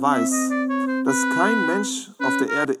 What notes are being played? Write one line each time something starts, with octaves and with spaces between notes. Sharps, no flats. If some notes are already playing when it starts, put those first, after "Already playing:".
Already playing: C4
E5
D#5
D5
C#5
C5
B4
C#4 B4
A#4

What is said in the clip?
weiß, dass kein Mensch auf der Erde